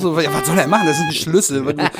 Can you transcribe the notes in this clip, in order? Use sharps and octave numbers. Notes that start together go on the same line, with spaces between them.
G4
G#5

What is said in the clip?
So, ja, was soll er machen? Das ist ein Schlüssel.